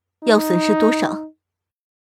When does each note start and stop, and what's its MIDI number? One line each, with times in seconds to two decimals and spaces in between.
0.23 1.27 63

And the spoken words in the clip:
要损失多少？